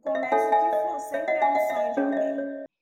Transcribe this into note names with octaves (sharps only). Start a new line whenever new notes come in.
D#5
E5
F#5
E4 A4 C#5 E5 G#5
E5 G#5
D#5
C#5 E5
D#5 F#5
E5 G#5
D#5 F#5
E5
D#5
C#4 G#4 C#5
E5
D#5
C#5